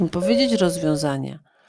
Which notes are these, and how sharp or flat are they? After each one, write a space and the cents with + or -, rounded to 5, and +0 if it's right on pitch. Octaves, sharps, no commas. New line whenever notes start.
C#5 +0